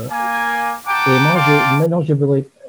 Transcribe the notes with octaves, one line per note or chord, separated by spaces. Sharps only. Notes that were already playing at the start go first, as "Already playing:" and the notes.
A#3 G#5
F#5 G5 A5 A#5 D6
D5 F5 G5 A5 C6 D6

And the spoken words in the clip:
et moi, maintenant, je voudrais